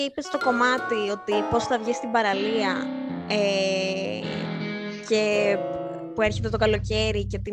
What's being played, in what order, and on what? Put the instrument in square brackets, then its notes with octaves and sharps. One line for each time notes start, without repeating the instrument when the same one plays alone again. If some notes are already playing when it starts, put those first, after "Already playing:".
[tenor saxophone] F#4
[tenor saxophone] A2 [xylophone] F6
[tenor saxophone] A#2 [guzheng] F#4
[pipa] G#3 A3 C4 D#4
D3 C#6
E3 F3
[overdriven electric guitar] C4 D4
F2
E3 G#3
G#3
[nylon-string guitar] D#3
C#3 E3 F3
[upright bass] B1 G2